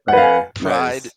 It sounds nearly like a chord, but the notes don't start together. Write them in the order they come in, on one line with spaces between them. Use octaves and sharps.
F#5 B4 F5 G#5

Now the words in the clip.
There, Pride nice.